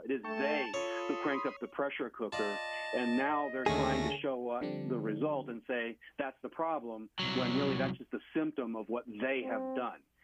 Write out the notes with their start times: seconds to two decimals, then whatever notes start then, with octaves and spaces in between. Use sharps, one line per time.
0.24 A3 G5 A5 C#6
0.74 F4 A4 C#5 B5 C6 D#6
2.32 F4 D5 D#5 A5
3.66 D#2 D3 D#3 A3 C#4 G#4 A#6
4.61 D3 F3 G3 C4 D4
7.19 C2 F#3
9.43 C4